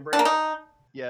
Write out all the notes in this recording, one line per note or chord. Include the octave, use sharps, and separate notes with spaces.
D4
A#3
D#4